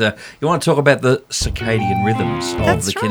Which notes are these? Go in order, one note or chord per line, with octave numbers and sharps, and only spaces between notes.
F1 C2
A#2 F#4
G5
C4 F4
D#2 A2 A4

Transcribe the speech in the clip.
Uh, you want to talk about the circadian rhythms of That's the right.